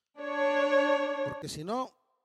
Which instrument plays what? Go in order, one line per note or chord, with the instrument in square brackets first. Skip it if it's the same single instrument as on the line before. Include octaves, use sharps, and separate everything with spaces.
[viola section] D4 C#5